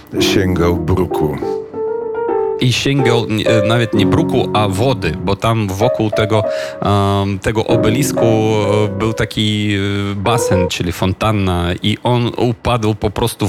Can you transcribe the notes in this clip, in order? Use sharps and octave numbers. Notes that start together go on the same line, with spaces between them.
G2 D3 F3 E4 F#4
D#4 F4
F4 G4
G4 A4
A4
A#4
A4
A#4
G4 A4
G4 A4
C5 D5
F#2 C#3 F#3
C#5 D#5
D5 E5
E5
C#5 D#5
F2 C3 D#3 F#3 C#5 D#5
C#5 D#5
B4 C#5
A#4
B4
A#4 C5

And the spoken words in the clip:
sięgał bruku. I sięgał nie- nawet nie bruku, a wody, bo tam wokół tego, em, tego obelisku e, był taki e, basen, czyli fontanna i on upadł po prostu